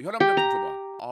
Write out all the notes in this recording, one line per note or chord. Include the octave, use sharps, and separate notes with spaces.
G4
A#5